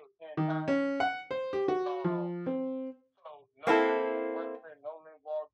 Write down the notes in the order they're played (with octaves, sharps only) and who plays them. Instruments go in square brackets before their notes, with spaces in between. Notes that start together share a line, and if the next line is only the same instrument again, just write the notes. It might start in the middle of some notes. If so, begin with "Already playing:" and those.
[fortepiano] D#3
C#4
F#5
C5
G4
F#4
F3
C4
[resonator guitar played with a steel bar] A#3 C4 E4 A4